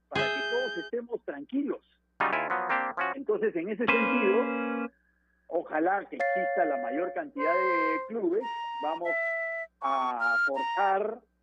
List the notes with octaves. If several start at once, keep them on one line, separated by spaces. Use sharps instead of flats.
G#4 E5 G6
C#3 F#3 G3 D#4 F4
D#2 E4 F4 G#5
F3 F#3 B3
A#3 C4 D4 G4
F3 C#4 F#4
A#3 C#4 B4 C5
C#5 F5 A6 C7
C5
A#5
E5
C#6
F6
A#5